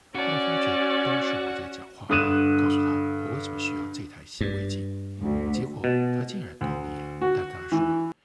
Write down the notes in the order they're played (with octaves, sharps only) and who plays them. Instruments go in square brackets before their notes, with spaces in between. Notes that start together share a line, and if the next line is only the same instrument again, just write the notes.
[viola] C#4 [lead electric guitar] F#4 [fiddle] D5
[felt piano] G2 D3 D#6 F#6 D#7 E7
[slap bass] G2
[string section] D2
[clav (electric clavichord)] B2
[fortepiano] D2
F#4
E3